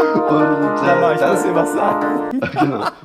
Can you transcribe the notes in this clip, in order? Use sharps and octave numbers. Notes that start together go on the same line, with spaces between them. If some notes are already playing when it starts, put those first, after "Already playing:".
Already playing: A#3 D#4 A#4
F4
D4
G#3
A#4
F4
D3
D4
G#3
D3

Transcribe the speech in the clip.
Und, äh, Mama, ich da, muss dir was sagen. genau.